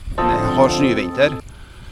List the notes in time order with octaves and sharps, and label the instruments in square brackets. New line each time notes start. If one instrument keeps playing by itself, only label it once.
[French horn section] D3 F3 [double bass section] C4 [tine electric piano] F4 C5 [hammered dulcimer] A4 D#5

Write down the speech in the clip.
en hard snøvinter.